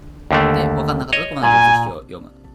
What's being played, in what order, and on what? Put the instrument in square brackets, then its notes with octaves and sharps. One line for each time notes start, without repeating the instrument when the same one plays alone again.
[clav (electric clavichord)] D#2 D3 A3
C#5 D#5
[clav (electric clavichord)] A#2 [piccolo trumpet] G#5